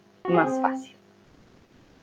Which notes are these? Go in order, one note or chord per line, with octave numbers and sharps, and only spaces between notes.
F#4
G#4
C4